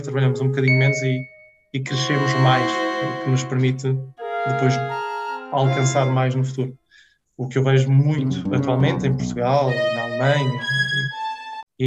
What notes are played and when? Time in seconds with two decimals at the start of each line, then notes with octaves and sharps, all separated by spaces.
0.04 G#4
0.68 D#5 C#7
1.91 E4 F#4 C5
4.20 G#4 A#4 F5
4.90 A5 A#5 F6
5.29 C4
5.65 E4 F4 F5
8.18 C3
8.30 F#2
8.45 G2
8.58 C#3
8.80 F#2
8.94 B1
9.20 B1
9.69 D#5
10.24 B5
10.61 G#6
11.14 A5